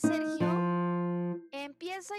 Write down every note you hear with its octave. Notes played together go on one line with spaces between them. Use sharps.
D#4
F3